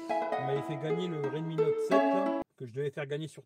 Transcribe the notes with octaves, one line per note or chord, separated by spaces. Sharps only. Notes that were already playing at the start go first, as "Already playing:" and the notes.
Already playing: E4
E5 G#5
B4
D#5 F#5
E4
G#4
D#4
A4
C#4 C#5 E5
E4